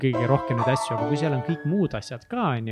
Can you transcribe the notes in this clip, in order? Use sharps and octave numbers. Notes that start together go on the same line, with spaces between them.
E4 C5 F5 B5
E5 A5 A#5 C#6 D6
D4 A4 F#5
G#6